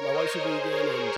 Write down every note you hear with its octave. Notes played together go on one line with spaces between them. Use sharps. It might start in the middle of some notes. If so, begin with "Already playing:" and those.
Already playing: A#4 C#5
C5 D#5
G#4 C5
A#4 C#5